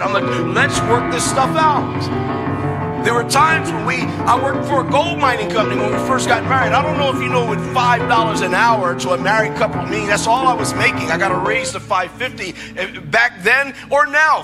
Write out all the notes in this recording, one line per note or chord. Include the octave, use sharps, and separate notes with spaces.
B2 D5
C5
B2
B4
E3
A1
C2 F4
C2
E3
B1
E2 E4
B2
G1
G1
B1 G4
B1
G1
D3
E2 A4
B2 A4
D3
D2
A1 G4
E3
F3
G1
B1 A4
B2 C5
G1 D5
E3
G1
D3
D2 C5
F3
B2
B4
B2 C5
B1 D5
B1
G2
A1
E1 C5
F3
B2
B2
E2
E2
B2
E2
C2 B4
E3
B2 A4
B2
C3
C3
C3
E2
D3 A4
E1
C2
E3
E1
E1
E3 C5
C2
C2
C2
F3
D2
C5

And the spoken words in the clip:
I'm going to let's work this stuff out. There were times when we, I worked for a gold mining company when we first got married. I don't know if you know what five dollars an hour to a married couple means. That's all I was making. I got a raise to five fifty eh, back then or now.